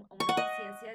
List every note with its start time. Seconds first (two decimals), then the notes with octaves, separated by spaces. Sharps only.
0.20 C#6
0.29 F#5
0.37 D#5